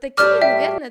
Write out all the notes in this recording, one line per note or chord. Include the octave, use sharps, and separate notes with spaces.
A2 G3 D4 D6 F6
E5 G5